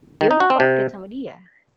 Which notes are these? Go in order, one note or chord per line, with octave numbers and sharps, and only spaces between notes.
D#3
D#4
F#4
C4
C3